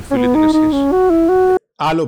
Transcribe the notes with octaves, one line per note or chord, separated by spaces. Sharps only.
C#4
B3
D#4
D#4
C#4
F#4
E4
F#4